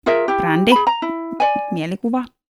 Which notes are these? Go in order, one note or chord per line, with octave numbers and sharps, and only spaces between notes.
F4 G#4 A#4 E5
E4 G4
G#4 B5
A#5
E4
D5 G#5